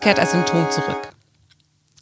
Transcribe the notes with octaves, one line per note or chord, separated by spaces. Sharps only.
C#4 D#4 G#4 F#5 G#5